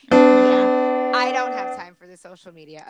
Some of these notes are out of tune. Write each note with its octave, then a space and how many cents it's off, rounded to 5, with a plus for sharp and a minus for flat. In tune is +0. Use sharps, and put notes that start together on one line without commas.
B3 +45 D4 -5